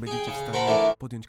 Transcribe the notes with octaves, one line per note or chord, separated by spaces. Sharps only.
G#4 G5
C#3
A#4 C5 F#5 A5 B5
E3 A3 D4 A#4